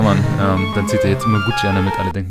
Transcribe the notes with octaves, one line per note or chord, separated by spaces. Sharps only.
G#2
D#3
A3
C#6
G#3
C5
C3
D6
F6
G#5
A4
A#4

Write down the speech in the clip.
Mann, ähm, dann zieht er jetzt immer Gucci an, damit alle denken,